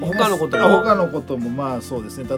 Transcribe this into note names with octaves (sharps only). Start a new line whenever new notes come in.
A6
A4 E5 F6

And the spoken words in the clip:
他のことも。あ他のこともまあそうですね。